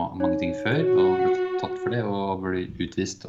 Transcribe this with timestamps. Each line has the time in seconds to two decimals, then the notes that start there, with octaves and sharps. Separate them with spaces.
0.20 D#4 C#5
0.70 F#4
1.19 F#5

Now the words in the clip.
mange ting før og ble tatt for det og ble utvist.